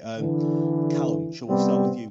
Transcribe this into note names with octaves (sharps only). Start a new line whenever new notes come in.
D3 E3
C3 G3 B3 C4